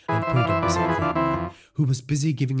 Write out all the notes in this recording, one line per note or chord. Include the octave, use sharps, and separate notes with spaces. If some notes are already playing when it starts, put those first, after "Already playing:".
E3 G#4 B4
C5 E5
E3
D5 F5
E3 C5 E5
F2 B4 D5
E3 A4 C5
G#4 B4
E3 D4 F4
E3 C4 E4
F2